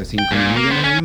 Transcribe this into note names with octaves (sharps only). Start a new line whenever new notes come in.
G5
E2 A#2
A#3
B3 C5
C#4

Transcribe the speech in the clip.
de 5 mil millones de años